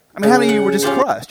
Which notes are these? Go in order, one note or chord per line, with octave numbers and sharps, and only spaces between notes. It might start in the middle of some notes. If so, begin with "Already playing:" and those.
C#3
F#5
C#4 F4 G4 C5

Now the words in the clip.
I mean, how many of you were just crushed?